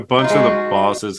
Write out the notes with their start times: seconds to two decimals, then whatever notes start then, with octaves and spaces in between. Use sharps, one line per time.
0.19 D#4
0.24 F4
0.30 G#3
0.36 F#4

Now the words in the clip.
bunch of the bosses